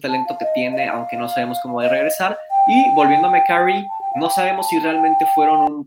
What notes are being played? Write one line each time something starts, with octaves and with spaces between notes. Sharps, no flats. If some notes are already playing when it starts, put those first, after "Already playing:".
A5
F5
D#5
D#5
F5
D#5
G5
A5
G5
F5
G5
A5
G5